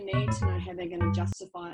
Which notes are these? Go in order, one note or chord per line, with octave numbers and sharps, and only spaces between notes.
B2
A2
F#2
G2